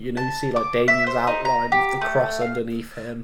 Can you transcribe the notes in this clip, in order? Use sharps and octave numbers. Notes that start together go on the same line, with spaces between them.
A5
D6
E5
C5
D#4
A#5
G4
A3
F5